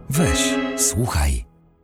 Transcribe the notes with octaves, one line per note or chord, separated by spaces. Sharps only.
C4 C#4 G#4 E5